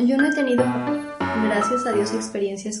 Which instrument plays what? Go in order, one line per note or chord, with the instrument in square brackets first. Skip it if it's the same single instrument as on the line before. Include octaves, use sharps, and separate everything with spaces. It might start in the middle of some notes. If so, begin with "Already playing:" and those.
[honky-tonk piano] G6
B2
D4
F#2
E6
A2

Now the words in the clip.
yo no he tenido gracias a Dios, experiencias